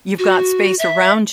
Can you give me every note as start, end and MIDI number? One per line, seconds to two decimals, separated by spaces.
0.19 0.75 66
0.79 1.13 76